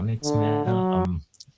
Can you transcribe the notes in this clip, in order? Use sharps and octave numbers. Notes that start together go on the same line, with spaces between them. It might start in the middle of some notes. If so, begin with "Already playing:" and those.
D3
F#3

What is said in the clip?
nichts mehr. Ähm,